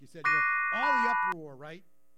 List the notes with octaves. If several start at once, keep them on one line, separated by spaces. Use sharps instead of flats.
C#6 D6 F#6 A#6 C7 D#7
A5 B5 F#6